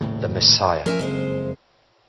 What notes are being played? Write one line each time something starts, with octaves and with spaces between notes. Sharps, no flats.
D#1 A2 C#3
F3 C#4 A#4 E5 G#5
F#1 F2 G#3 C5